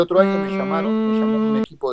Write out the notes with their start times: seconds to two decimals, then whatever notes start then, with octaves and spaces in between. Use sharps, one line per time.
0.16 G3
0.51 G3
0.84 A3